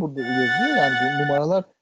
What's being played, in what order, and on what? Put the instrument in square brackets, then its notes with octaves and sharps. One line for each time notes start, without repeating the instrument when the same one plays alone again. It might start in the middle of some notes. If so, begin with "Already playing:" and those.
[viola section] F#5 [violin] A6